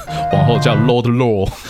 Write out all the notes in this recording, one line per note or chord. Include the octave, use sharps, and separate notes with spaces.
D#2 F5
D3 F3 G#3 D#5
B2 C5
B4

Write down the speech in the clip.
往后叫 Lord Law，